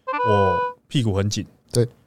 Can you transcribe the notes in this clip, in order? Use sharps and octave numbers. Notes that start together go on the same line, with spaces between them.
C5
D4
B4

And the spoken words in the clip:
我屁股很紧，对，